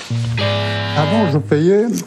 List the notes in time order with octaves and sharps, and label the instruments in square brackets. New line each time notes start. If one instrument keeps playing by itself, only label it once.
[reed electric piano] A#2
[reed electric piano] G#2 [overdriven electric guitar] G#4 D5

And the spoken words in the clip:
Avant, je payais